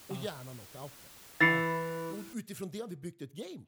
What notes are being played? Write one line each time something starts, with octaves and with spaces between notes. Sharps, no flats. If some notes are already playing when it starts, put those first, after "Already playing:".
E3 A6 C7 C#7